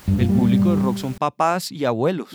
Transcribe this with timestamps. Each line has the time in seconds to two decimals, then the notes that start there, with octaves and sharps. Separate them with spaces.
0.08 G2
0.18 A#2
0.29 G3